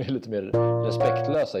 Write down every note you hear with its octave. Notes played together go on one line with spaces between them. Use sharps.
A#2 F4 A#4 D5
C#5 F5 F#5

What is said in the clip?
är lite mer respektlösa